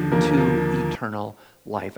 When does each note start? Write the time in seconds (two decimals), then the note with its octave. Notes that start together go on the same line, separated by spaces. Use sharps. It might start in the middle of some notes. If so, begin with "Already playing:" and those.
Already playing: D#2 D3 F3
0.11 D#2 A#3 A#4
0.35 D3 F3